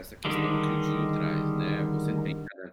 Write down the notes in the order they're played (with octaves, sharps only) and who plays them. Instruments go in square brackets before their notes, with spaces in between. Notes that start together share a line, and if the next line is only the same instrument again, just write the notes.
[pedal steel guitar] D3 D#3 G3 G#3